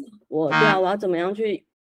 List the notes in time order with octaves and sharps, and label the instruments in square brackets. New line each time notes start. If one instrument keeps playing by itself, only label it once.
[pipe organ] D#3 A#3 D#4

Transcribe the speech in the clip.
我对啊，我要怎么样去